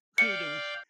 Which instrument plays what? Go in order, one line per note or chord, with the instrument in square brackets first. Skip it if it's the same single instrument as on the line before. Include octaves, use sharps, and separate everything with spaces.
[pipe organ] D5 F5 G5 [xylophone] C#7